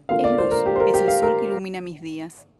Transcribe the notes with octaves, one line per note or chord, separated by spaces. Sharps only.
D3 A#3 F4 F5
D5
C5
A#4
G4
C5
A#4
G4
F5
A#4